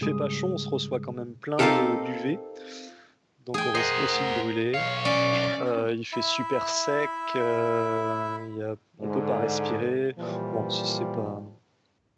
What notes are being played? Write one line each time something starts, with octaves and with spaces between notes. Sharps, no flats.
G#2 C#3 G3 G#3 G#4 D#6
C4 D#4 F4 G4 A4 A#4
G#4 G5
A#4 C5 D#5 F#5
B1 C#5 F5
C#4 D5
E4 E5
G#2 D3
A#2 E3 F3 G3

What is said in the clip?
fait pas chaud, on se reçoit quand même plein d'UV donc on risque aussi de brûler. Euh, il fait super sec, euh, y on peut pas respirer. Bon, c'est pas.